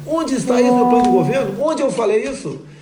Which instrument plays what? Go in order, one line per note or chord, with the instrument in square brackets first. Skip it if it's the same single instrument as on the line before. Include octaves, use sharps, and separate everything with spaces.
[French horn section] B3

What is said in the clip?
Onde está isso no plano de governo? Onde eu falei isso?